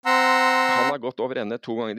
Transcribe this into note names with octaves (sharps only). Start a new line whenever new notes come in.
C4 F#5 A#5 C6 E6